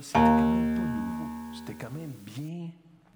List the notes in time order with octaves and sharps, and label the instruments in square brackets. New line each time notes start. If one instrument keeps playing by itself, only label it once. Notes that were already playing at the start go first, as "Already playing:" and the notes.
[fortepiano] D#2 [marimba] F5 A#5